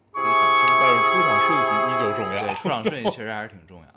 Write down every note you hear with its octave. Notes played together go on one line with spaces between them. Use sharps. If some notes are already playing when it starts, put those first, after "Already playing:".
C3 E4 G#4 C#6